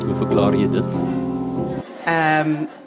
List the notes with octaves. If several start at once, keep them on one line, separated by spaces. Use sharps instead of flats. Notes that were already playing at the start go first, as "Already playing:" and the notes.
Already playing: F2 C3 F3 G#3
F2 C3 F3 G#3
C#2 C#3 F#3 C4 F4
C#2 C#3 F#3 C4 F4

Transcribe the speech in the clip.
Hoe verklaar jy dit? Ehm um,